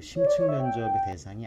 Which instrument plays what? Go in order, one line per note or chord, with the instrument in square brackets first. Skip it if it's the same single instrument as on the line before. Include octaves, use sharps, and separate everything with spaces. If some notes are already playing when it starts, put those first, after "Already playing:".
[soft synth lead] C#5
D5
C#5
E5
G5